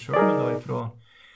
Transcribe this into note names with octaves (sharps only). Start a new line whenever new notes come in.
D#4 G#4 A#4 D5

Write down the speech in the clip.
sjøl, men da ifra,